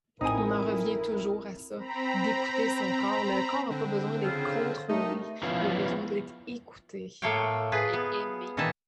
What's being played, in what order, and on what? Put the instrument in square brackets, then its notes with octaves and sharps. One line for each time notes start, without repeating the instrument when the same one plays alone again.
[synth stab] A1 C4 D#6 [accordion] F2 E4 [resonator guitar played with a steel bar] D#4 G#5 [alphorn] A#4
[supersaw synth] C4 A#5 B5
[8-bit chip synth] D3 C4
[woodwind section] F2 C#3 F4
[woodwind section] D#2 D#6 [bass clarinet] A3 [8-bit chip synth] D#4
[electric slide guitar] E3 F3 B3 C#4 E4 F4
[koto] A2 A3 A#3 C#5 F5 G5
F4 G#4 B4
B3
A#2 D#3 E3 E4 D#5 A5